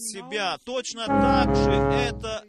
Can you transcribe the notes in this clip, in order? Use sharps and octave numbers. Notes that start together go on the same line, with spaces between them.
B1 G#2 C#4
C#3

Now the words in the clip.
себя. Точно так же это